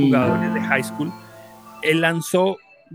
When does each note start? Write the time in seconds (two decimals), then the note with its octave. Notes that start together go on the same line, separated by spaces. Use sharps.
0.22 A2 F3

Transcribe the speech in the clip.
jugadores de high school, él lanzó